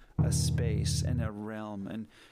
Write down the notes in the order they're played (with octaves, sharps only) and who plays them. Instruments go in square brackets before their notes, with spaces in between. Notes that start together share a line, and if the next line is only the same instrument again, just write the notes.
[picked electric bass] E2 G2 B2 D#3